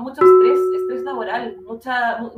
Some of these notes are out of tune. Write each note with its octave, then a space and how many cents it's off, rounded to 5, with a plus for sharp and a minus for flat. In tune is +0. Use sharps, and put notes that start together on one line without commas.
F#4 +0 E6 +0